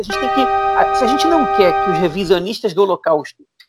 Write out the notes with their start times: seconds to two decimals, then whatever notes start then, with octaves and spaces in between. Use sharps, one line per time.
0.10 G4 D#5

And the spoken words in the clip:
A gente tem que, se a gente não quer que os revisionistas do Holocausto